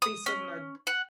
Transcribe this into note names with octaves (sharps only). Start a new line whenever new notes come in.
D#6
C#4
F#5